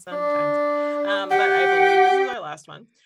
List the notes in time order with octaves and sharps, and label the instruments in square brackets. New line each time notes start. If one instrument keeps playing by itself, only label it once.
[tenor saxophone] D4
[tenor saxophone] G4 [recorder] F#5